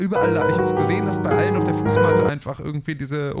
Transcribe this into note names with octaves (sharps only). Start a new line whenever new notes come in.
B4
G#2 A#4
B4
D#3 F#3
F#4
G#2 G4
D#3 F#3
G#2 G#4
D#3 F#3
G#2 A#4
B4
F#3 A#4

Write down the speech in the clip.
Überall, ich habe es gesehen, dass bei allen auf der Fußmatte einfach irgendwie diese Aber